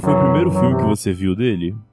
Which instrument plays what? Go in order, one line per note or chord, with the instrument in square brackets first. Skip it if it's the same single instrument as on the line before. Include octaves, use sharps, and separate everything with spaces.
[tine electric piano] F#2 E3 [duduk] F#3
[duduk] F#3
C3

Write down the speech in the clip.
foi o primeiro filme que você viu dele?